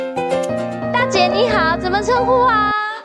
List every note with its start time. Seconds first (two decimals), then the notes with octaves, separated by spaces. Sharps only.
0.16 F3 G5
0.33 D5
0.49 A#2 D#5
0.82 A#2 D#5
1.00 C5
1.15 A#2 D5
1.28 D#5
1.32 D5
1.49 C2 D#5
1.83 C3
2.15 C3 G5
2.49 C3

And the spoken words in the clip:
大姐你好，怎么称呼啊？